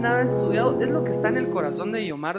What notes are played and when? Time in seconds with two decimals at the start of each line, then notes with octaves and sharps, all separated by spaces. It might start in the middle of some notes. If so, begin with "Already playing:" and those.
Already playing: C3 F3
0.08 B3
0.28 G#3
0.47 F3
0.66 C3
0.84 B3
1.05 G#3
1.24 F3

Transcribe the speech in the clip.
nada estudiado, es lo que está en el corazón de Yomar